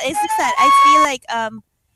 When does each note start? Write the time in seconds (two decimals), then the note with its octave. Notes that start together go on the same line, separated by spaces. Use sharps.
0.15 G#5
0.28 A5
0.42 B5
0.56 C#6